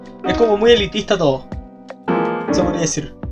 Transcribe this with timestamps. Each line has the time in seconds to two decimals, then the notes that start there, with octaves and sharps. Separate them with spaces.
0.24 D#4 F#4
2.08 E3 F3 G#3 A#3
2.48 D#3 G3 A3 C#4 D4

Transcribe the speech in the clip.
es como muy elitista todo. Se podría decir